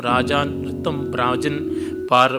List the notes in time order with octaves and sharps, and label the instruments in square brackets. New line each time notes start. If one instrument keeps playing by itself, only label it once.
[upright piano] F#1 E2 C#3 [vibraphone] F#4
[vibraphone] E4
F#4
E4
D#4
E4
F#4